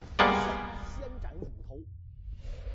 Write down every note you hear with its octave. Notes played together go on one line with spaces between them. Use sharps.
G3 G#3 A#3 B3 D5